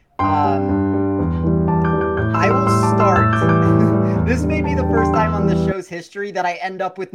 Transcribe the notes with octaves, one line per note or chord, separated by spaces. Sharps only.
G2 G5 C6
G3
G2
G3
E2
E3 G3
E2 A5 D6
D6 G6
E3 G3
D6 G6
A2 D6 G6
C6 E6
G3
C6 E6
A2 C6 E6
A5 D6
G3
C6 E6
A2 E6 A6
D6 G6
E3 G3
D6 G6
A2
E3 G3
E2
D3 G3
E2 A5
G5
D3 G3
G5 C6
E2 C6 E6
E3 G3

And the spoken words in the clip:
um, I will start. this may be the first time on the show's history that I end up with